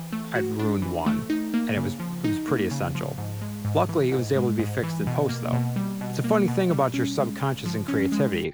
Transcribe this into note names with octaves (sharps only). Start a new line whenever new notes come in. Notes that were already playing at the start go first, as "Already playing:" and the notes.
Already playing: E3
A3
F#4
D4
E3
A3
D#4
A#3
C#3
F3
D#4
A#3
C#3
F3
G#2
G#3
G#2
E3
G#2
G#3
G#2
E3
B2
A#3
B2
G3
B2
A#3
B2
G3
C#4
G#3
C#3
F3
C#4
G#3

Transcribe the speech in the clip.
I'd ruined one. And it was it was pretty essential. Luckily, it was able to be fixed in post, though. It's a funny thing about your subconscious and creativity.